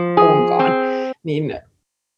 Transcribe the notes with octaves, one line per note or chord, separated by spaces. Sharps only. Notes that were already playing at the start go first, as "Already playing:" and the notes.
Already playing: F3
G#4
C4